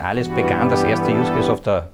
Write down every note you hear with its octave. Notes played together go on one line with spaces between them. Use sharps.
G2 E3 G3 B3 F#4
G4
A4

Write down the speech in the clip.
alles begann, das erste Use Case auf der